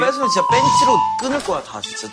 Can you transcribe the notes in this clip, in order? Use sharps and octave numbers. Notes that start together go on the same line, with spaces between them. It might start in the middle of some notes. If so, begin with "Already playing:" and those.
Already playing: D6
C6
B5
A#5
B5
B5
A5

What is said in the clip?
뺏으면 진짜 벤치로 끊을 거야, 다 진짜.